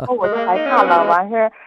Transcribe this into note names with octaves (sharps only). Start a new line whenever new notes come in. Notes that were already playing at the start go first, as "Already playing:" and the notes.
G#3
A#3
D#4
C#4
B3
F#4
G#3